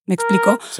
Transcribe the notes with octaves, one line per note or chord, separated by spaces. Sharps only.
A#4